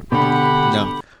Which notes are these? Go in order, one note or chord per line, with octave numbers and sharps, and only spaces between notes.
B2 D3 G4 F#5 B5